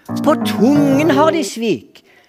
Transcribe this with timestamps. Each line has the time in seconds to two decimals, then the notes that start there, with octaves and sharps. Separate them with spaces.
0.09 A#1
0.25 A#3
0.41 G#2
0.58 G#2
0.75 D#3
0.92 E1
1.08 G3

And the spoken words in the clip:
På tungen har de svik.